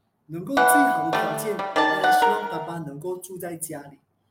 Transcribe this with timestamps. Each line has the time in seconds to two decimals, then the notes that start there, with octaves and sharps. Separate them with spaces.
0.57 E3 F#5
1.13 G3 A3
1.59 G3
1.76 D#3 D5 A5
2.04 F#5
2.22 A#4